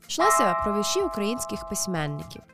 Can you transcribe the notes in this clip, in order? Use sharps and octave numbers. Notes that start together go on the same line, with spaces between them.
E5 G#5 C6 D6 E6 A#6